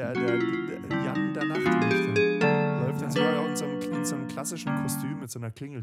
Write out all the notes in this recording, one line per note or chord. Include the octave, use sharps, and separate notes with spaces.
F#3 A#3 C#4 F#4
F4
E4
F4
D3 G3 C4 E4
D#4
D#4
F#4
F3 G#3 B3 D4 F4
G#4
G4
G#4
D3 F#3 A#3 A4
F#3 A#3 D4 B4
F3 A#3 D4
D3 G3 A#3 C#4